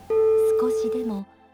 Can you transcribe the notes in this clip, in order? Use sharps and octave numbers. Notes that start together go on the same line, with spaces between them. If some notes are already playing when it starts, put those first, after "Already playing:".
A4